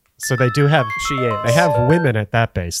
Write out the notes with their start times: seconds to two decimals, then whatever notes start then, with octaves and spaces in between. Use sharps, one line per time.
0.23 A6
0.38 E6
0.60 G#6
0.79 C#6
0.90 C7
1.05 E6
1.18 D#5
1.31 C6
1.47 D5
1.61 A5
1.75 B4
1.90 G6